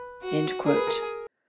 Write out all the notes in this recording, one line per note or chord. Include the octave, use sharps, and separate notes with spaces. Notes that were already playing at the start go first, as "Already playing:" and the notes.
Already playing: B4
F#4
G#4 A#4
B4
A#4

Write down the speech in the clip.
End quote.